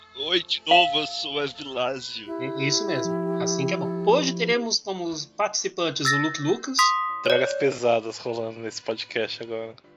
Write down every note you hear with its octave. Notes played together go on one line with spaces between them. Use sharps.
F5
E4 G4
F3
E6 A6 A#6
C6 D#6 B6
C#5 D5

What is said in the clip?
Oi, de novo, eu sou o Evilásio. É Isso mesmo, assim que é bom. Hoje teremos como participantes o Luke Lucas, Drogas pesadas rolando nesse podcast agora.